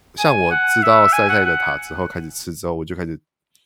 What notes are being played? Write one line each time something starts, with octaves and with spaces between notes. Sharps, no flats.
G#5
F#5
E5
G#5
F#5
F#5